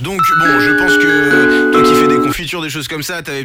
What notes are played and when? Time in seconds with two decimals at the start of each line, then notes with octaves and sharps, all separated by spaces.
0.19 E6
0.32 F#6
0.45 D4 G#4 G#6
0.67 F#6
0.88 D4 G#4 F#6
1.09 G#6
1.31 B3 D4 F#4 A4 F#6
1.74 B3 D4 F#4 A4 E6
2.17 D4